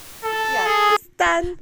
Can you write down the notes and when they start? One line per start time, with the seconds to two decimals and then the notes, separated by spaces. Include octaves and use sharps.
0.24 A4
0.66 G#4